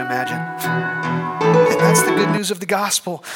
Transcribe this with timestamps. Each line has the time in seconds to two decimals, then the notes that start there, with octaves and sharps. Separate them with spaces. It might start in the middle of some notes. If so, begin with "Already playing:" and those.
Already playing: F#4
0.26 A2
0.29 E3
0.64 E2 B2 F#4
1.03 E2 B2
1.41 A2 E3 A4
1.54 B4
1.66 C#5
1.79 A2 E3 B4
1.89 A4
1.98 F#4
2.08 E4
2.18 A2 E3